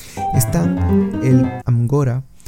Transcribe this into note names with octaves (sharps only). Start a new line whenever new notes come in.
G5
A2
D3
C#4
F2
G3
A#3
D#4
C4
B2